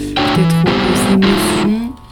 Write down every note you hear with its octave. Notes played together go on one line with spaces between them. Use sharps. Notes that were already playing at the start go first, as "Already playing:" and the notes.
A3 D4 F#4 C#5 G5
E3
G3 B3 C4 G4
F#3 G#3 A3 D#4 F4